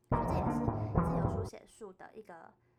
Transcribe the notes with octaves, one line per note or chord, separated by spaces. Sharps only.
E1 A#1 C3 A#3
C2 F2 F3
D3 A#3 B3 D4
G#2
D#1 B1 E3 G3
F#2